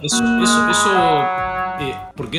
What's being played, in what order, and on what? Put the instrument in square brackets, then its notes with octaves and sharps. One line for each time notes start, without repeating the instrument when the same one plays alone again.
[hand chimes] A#3 [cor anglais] F#4
[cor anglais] G#3
[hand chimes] B5
[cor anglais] F#3 [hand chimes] F#5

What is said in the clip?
eso, eso, eso, eh, porque